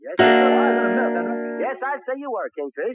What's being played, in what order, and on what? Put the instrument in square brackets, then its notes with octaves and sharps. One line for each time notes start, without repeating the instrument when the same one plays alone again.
[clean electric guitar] A#3 D4 [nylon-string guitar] F#4 E5